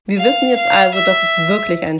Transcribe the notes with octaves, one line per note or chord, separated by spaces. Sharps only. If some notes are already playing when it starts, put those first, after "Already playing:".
F5
F5
E5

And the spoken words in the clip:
Wir wissen jetzt also, dass es wirklich einen